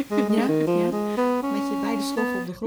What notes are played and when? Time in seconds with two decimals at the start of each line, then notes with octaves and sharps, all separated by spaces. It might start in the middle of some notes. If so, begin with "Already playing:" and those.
0.11 G#3
0.29 G#3
0.48 D#3
0.67 F3
0.92 G#3
1.17 B3
1.43 C#4
2.17 B3